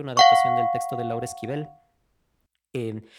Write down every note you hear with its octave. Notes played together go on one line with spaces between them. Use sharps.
F5 F#5 C#6